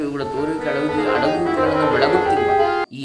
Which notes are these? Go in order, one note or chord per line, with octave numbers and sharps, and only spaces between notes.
A4
A#4
B3
B3 A4
A#3 G#4
C4 F#4
D4 G#4
D#4 G4
F#4
E4 F#4
C4 C5
C#4 B4
C4 A#4
A4
D4 G#4
C#4 F#4
D4
F#4
G4
G#4
G4
F4 G#4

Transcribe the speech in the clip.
ಇವುಗಳ ತೋರಿಕೆ ಅಡಗಿ ಅಡಗುವಿಕೆಗಳನ್ನು ಬೆಳಗುತ್ತಿರುವ ಈ